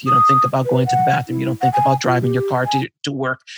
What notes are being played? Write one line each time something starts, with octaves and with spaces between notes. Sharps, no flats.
D#6
B4
F#5
E4
F#5
G#5
F4
G4
G#5